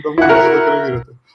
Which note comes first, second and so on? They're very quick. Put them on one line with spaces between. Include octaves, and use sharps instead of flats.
E4 F#5 F#4 A#4